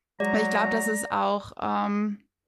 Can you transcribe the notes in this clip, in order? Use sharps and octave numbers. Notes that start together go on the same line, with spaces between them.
F#3 G#3 D5 A#5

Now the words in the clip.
Weil ich glaube, dass es auch, ähm,